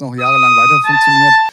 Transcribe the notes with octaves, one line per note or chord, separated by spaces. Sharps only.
D#6
A5